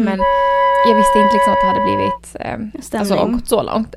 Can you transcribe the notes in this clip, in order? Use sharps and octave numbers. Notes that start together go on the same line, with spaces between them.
C#5 B5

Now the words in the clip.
Men jag visste inte liksom att det hade blivit, eh, alltså gått så långt.